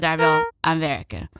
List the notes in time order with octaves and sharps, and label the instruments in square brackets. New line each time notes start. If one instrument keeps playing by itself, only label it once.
[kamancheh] A#4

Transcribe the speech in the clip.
daar wel aan werken.